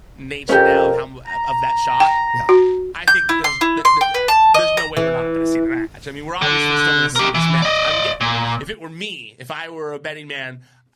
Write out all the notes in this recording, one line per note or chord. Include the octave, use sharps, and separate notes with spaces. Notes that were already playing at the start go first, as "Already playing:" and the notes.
F2 C#4 G4 A#4
A#5
G5
F#4
G6
E4
C6
E4
C6
G5
B4
A5
D#5
A#5
E3
D3
G4 A#4
E3
D5 D#5
A#2